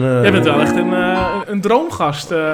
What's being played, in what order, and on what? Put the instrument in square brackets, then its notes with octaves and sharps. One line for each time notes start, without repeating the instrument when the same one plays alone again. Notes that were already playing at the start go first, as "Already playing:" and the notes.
[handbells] B3 D#4 F4 G#4 B4
A#3 D4 F4 C#5 G#5
A5 A#5 C6 F6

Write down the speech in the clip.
Jij bent wel echt een, een, een droomgast.